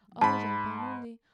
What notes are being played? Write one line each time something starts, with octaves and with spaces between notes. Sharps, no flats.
G#2 A5 B5